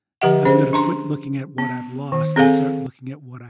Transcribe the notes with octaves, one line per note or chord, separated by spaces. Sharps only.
D3 F3 G4 E5 F#5
C#4 G#4 C5
D4 A#5 C6
B3
D#3
C4 G#4 A4 F5 G#5